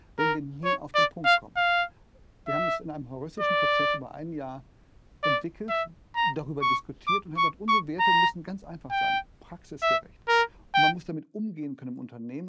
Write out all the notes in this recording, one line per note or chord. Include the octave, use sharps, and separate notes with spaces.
A#4
C#5
D5
F5
F5
E5
D5
D5
E5
A#5
C#6
D6
C#6
C#6
A#5
G5
E5
A#4
G5